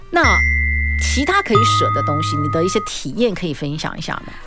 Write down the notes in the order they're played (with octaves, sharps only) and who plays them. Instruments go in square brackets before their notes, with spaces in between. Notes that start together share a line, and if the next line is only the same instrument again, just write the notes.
[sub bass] D2 [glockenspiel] B6 C7
[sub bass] G#2 [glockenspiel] D#6